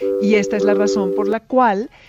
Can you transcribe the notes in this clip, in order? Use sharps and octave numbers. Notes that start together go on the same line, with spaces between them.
D4 G4 B4
D4 G4 B4
D4 G4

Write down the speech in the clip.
y esta es la razón por la cual